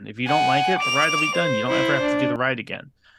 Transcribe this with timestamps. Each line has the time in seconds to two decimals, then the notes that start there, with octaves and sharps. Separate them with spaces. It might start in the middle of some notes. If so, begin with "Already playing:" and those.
0.28 F#5 G#5
0.79 D6 F7
1.36 C5
1.69 E4 C5
2.01 D4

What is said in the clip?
If you don't like it the ride will be done. You don't ever have to do the ride again.